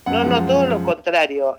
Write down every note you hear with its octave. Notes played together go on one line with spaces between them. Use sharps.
F#2 F#5
F3 G#3